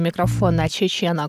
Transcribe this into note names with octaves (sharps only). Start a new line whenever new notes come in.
A#1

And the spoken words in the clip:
микрофона Чечена